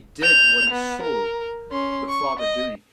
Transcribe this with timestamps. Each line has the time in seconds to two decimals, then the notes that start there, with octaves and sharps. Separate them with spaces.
0.23 G6 F7
0.70 B3
1.02 A#4
1.71 C#4 C6
2.09 C#6
2.39 D#5